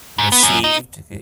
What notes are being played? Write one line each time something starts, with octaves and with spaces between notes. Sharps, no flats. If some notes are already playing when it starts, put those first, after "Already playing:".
G#2
B3
F#2
D#4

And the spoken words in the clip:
received,